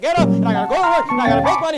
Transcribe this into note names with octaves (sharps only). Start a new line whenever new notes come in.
A#2 F#3 G3 A#3 C#4
F#5 A5
A#5 C6 F6
B3 A5 C#6
D#2 B2 C#4 F5 G5 A6
G#5 A5 B5 C#6 D6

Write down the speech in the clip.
get up and I got to go to work and I got to make money